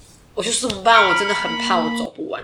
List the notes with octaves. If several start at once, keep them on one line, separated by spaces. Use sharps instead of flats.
A#5 B5 F6 C#7 D7
A#3